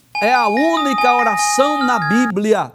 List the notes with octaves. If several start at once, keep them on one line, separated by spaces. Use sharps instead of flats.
G#5
G#5
A#6
D#6
G#5
A#6
G#5
D#6
F6
G#6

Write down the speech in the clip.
a única oração na Bíblia.